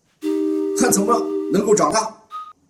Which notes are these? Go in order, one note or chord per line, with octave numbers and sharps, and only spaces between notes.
D#4 G4
D#6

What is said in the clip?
看怎么能够长大？